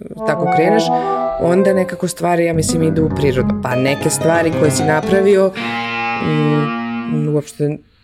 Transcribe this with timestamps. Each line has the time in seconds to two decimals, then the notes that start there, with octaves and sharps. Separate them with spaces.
0.17 A3
0.33 F3
0.46 F#5
0.61 E3
0.86 B3
1.02 G4
1.15 E5
1.37 C3
1.55 C5
1.69 G2
2.54 G1
2.69 B3
2.81 G2
2.96 E1
3.10 F#2
3.23 F#1
3.38 G#3
3.71 D#5
3.87 A5
4.01 C#3
4.21 D#5
4.35 E3
4.52 C3
4.64 C3
4.79 F#5
5.03 A3
5.57 A#3 F4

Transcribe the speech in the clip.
tako kreneš, onda nekako stvari, ja mislim, idu prirodno. Pa neke stvari koje si napravio, m, mm, uopšte